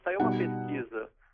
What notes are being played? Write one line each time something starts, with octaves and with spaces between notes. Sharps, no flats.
B2 G3 D#4 F#5